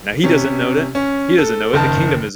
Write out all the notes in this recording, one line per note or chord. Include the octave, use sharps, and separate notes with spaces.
C3 C#4
C#4
A4
F#1 D#3 A5